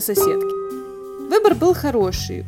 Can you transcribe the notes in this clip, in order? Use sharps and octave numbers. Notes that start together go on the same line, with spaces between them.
G4 D#6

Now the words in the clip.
соседке. Выбор был хороший.